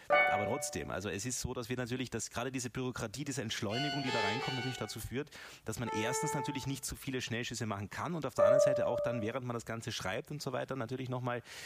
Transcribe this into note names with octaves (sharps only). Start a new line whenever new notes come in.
D5 F#5
F5 F#6
G#4 A4
G4 F#5
A4
D5 D#5